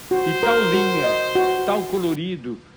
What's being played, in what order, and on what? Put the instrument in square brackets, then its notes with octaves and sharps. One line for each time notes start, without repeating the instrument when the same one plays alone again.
[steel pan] F#4 [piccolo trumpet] C5
[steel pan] A#4
F#4
D#5
F#4